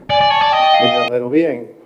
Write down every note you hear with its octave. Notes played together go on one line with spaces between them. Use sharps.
D5 G#5
D5
C#5 A5
D5
D#5 G5
F5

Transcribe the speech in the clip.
Men en renovering,